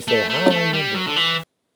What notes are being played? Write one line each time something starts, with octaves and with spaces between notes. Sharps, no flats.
A3
A3
A3
G3
F#3
D3
E3